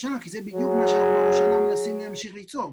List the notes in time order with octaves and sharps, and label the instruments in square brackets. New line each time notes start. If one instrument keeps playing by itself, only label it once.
[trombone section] F#3 G#4